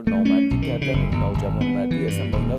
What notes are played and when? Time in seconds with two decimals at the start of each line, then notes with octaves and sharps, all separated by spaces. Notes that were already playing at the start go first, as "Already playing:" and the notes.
0.07 A3
0.25 C#4
0.51 B1
0.62 D#3
0.81 C#3
0.93 F#1
1.12 G1
1.34 G#1
1.61 B3
1.91 E3
2.07 G2
2.33 D#1